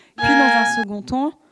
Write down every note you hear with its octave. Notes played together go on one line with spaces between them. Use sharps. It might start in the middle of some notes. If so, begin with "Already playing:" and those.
A#3 G#5